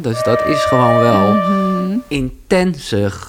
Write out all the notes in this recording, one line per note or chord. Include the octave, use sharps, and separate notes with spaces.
D5 D#5